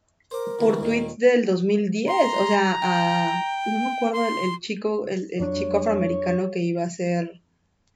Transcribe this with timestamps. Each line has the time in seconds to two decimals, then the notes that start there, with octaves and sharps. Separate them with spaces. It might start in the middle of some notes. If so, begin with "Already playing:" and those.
0.31 A#4 C5 D6
0.59 D3 E3 G3
0.79 D#2 A#2 D#3
2.08 A#5 C6
2.82 G5
4.13 C6
5.40 F2 F#3 D4 C#5